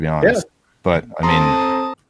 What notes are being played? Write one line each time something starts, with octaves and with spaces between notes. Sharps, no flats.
C4 A4 A5 A#5 C6 D#6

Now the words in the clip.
be honest. But I mean,